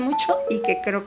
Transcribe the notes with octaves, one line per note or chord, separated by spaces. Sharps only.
A5
C#5
A#4
F#5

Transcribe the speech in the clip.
mucho y que creo